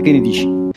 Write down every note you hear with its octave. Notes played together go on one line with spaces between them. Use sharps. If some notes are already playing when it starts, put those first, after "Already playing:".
Already playing: F#3 C#4 F#4
F#4
C#4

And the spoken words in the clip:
Che ne dici?